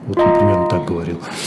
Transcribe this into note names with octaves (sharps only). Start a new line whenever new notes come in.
F4 D#5 A#5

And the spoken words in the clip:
Вот он примерно так говорил.